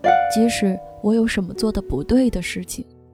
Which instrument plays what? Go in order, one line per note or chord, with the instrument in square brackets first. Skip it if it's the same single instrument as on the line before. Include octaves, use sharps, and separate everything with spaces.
[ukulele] D5 F5 F#5